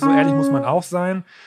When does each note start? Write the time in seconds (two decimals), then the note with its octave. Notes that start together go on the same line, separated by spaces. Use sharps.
0.02 C#4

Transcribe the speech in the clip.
so ehrlich muss man auch sein.